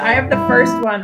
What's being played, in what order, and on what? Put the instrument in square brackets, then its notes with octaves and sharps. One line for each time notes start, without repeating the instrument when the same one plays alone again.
[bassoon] D3
[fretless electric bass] F#2 B2
[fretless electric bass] G2 G3 [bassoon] E4
[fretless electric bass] F3 A3 C4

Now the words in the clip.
I have the first one.